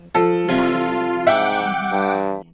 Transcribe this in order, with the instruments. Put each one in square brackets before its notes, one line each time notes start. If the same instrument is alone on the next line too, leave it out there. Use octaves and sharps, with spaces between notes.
[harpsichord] F3 [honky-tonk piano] A4
[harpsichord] C2 C3 G#5 [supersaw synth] F4
[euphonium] G#2 [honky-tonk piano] E5 [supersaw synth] F#5 G5 D6
[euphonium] G2